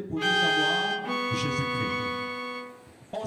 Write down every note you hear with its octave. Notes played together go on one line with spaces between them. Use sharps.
G#4 G5
B3 C#6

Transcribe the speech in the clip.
posé, savoir Jésus-Christ. Or,